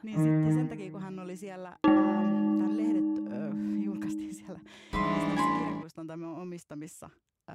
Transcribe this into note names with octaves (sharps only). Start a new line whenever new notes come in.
D#3
G#3 D#4
G#2 E3 G3 D4 B4 E5 C6
A1 G#5 B5 C6